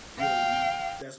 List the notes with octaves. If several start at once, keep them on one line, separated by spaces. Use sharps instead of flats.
F5 G5